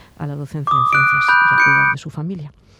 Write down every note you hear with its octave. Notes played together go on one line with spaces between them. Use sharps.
D6 D#6
F#6 D7
B5 F#6 G6
G6 C#7 D7